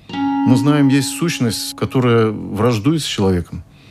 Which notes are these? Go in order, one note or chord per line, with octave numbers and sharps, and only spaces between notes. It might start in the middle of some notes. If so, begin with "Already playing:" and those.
C#4 A#5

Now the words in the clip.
мы знаем, есть сущность, которая враждует с человеком.